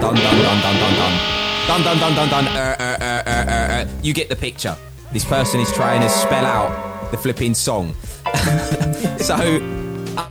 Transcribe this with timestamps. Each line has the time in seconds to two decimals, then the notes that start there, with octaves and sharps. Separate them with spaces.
0.16 G#3 D4
3.27 C2
5.23 G3 G#3 B4 C#5 A#5
5.81 E5 G5
8.26 A#4 B4 D5 F5 A5 B5
8.45 C#4 D#4 A4 D5 F5
9.04 C#3 A3 C#4 C5 F5
9.18 B1 C4 D5
9.43 A#2 F3 C#4 A#4 D5 C6
9.58 A#2 F3 C#4 G4